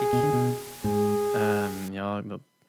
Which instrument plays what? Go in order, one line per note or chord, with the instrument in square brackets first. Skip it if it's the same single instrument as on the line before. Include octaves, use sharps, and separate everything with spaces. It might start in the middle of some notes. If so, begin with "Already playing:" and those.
Already playing: [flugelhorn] G#4
[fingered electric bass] B2
D3
B2
[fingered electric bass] G#2 [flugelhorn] G#4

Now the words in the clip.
ik. Ehm, ja, dat...